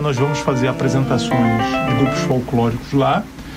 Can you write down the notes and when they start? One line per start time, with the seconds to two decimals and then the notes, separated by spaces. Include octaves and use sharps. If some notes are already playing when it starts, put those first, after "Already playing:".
0.17 D4 A#4
0.45 D4
0.74 E3
1.02 A#3
1.31 C4 E4
1.45 F4
1.59 C4 G4
1.74 E5
1.87 D3 D5
2.06 E5
2.16 F3